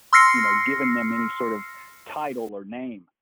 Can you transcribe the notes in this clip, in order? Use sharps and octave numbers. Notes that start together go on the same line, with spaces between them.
C6 E6 F6 A#6 C7 C#7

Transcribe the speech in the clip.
you know, given them any sort of title or name.